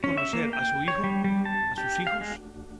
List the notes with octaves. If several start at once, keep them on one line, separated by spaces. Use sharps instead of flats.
C#4
E5
A#3
G5
C#5
G3
G3
A5
G4
F5
G#3